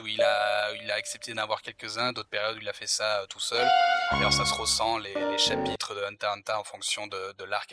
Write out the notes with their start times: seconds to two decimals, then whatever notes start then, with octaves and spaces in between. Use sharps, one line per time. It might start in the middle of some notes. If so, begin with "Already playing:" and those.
0.19 D5
3.56 F5 F#5
4.11 C#2 C#6
5.15 D4 A#4 D5
5.46 F#1 F#2 D3 C4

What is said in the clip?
où il a où il a accepté d'en avoir quelques-uns, d'autres périodes où il a fait ça euh, tout seul. D'ailleurs, ça se ressent les les chapitres de Hunter Hunter en fonction de de l'arc